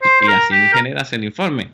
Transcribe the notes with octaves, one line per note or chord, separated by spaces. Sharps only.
C5
C5
A#4
G4
A#4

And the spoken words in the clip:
y así generas el informe.